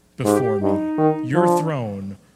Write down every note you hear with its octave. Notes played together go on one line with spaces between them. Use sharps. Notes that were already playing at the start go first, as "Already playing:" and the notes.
G#2 G4
G2 D#4
D#3
F3 D4